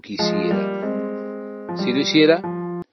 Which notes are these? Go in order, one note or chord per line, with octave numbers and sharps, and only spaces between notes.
F3 G#3
G3 A#3
G#3 C4
F3
G3
F3